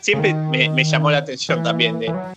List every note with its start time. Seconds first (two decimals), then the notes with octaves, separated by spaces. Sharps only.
0.13 C#3
0.19 D#3
1.49 E3
2.07 E3
2.14 F#3